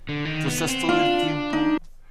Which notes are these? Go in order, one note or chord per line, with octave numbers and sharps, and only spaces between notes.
D3
D#3
B3
C4
D4 F4
D#4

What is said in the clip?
Entonces estás todo el tiempo